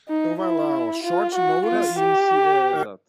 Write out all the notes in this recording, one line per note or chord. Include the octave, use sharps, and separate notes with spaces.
D#4
E4
F4
F#4
F4
G4